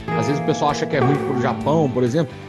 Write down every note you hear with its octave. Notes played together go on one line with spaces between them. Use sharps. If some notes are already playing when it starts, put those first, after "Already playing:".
E3 A#3 G#4
A2 A3 F#4 G5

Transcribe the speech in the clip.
Às vezes o pessoal acha que é ruim pro Japão, por exemplo.